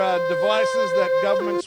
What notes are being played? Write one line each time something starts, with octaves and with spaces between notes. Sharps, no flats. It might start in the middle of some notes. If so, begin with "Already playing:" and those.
Already playing: C5
F4